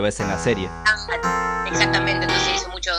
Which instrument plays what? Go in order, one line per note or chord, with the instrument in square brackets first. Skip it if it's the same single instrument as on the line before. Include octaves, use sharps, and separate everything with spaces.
[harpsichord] E2 E3
[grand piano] A#4
[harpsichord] F3 C4 [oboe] A4
[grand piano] B2 E3 [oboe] G#5
[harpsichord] F#4 [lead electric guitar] G4 A#4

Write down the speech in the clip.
ves en la serie. Ah, exactamente, entonces hizo mucho,